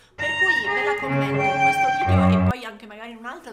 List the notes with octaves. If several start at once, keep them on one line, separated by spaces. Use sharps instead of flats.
A#5
G#4
C#3
G5
F#2